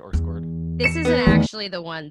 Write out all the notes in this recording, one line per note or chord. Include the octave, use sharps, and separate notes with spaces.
E2
C#7 E7
B3
E2 D#3 A3